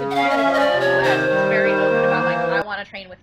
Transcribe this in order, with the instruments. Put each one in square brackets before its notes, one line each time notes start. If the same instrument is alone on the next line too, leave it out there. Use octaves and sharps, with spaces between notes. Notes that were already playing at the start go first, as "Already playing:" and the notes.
Already playing: [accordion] C#3
[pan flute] F#5
[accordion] C#4 [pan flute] F5
[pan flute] D#5
E5
[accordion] F3
[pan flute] D#5
D5
[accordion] C3
[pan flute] C#5
[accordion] D#3 [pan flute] C5
[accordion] G3
D#3
A#3
E3